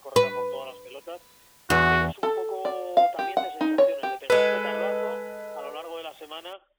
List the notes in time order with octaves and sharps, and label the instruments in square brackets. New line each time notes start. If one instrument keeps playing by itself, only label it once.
[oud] B4
[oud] E2 [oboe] F#4
[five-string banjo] A4
D5
F5
G4
F#5
D#4
C#5
G4
[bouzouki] G#3 A4 [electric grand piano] B4